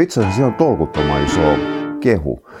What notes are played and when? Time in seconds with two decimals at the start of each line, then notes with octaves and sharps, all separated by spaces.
0.20 F2 A2 G#5
0.94 E3 D#4 G4 A4
1.28 F2 A#2 D#3 C4 D4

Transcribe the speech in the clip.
itse asiassa ihan tolkuttoman iso kehu.